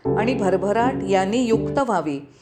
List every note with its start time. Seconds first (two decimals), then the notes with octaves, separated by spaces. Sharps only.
0.05 C#2 C#3 F#3 G4 A4
0.79 C#2 C#3 F#3
1.53 D2 D3 G3